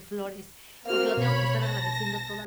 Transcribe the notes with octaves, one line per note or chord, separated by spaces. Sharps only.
A#3 C4 F#4 F5 F6
B2 C#5 B5
A5 A#6